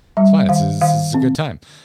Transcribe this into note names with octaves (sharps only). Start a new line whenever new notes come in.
G3 E5
D#3 F5
D#3 F5
C4